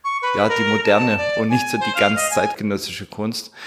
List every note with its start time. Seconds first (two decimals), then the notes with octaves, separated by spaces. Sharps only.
0.04 C#6
0.22 B4
0.48 A#4
0.83 A5
0.96 A5
1.17 D5
1.49 G#5
1.80 C5
1.95 F5
2.16 D#5
2.30 G#5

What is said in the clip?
ja, die moderne und nicht so die ganz zeitgenössische Kunst.